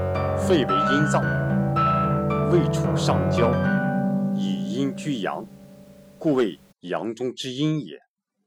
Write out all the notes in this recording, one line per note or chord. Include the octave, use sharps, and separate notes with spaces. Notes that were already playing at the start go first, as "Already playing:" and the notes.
Already playing: F#1 F#2
C#2 D6
G3
C#2 E6
F#6
C#3
G6
E2 F#6
G3
E2 E6
D3
A3 D6
E3
F#1
F#2
B3 D6
G6
G3 F#6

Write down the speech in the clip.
肺为阴脏，位处上焦。以阴居阳，故为阳中之阴也。